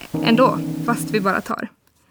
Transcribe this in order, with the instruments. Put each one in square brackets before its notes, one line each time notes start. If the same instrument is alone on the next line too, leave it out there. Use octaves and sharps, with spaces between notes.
[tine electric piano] D#3 E3 B3 C#4 D#4